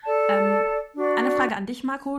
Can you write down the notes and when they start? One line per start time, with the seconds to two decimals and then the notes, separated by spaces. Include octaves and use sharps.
0.04 A4 D5 A5
0.95 D4 F#4 D5